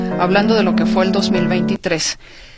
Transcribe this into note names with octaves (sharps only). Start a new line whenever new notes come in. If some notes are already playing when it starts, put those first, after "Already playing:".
Already playing: F#3 A#3 A#4
D#3 C5
F#3 A3
A2
F#3 A3
D3 B4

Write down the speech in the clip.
hablando de lo que fue el 2023.